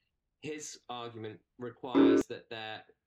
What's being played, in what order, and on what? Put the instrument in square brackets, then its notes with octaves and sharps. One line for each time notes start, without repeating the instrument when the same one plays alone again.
[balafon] C#4 D#4 [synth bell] F4 G4 A4